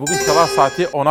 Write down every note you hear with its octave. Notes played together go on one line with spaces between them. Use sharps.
G5
G4
C5
G#4